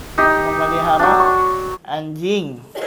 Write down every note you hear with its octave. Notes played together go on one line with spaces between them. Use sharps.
D#4 G4
F#3 D4
C#6